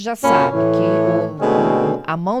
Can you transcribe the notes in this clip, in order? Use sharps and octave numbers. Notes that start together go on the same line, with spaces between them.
F#2 A#2 A#3 C#4 A4 B5
A2 E3 C#5
B2 D3 G#3 A3 C4 C#4